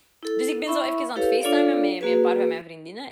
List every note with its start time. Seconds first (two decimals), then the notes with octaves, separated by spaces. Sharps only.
0.23 E4 A4
0.67 E4 E5 B5 C#6
1.16 E4 G4 A4 B4 C#5 F5
1.42 D4 F4 A4 C#5 D5 F5
2.01 A#3 F#4 G#4 B4